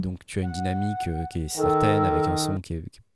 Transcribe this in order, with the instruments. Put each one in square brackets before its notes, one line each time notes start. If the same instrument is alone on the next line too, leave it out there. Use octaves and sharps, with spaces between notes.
[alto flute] F#5
[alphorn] D#3 [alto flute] A4